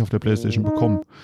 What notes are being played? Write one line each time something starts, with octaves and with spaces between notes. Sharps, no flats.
A#2
D#4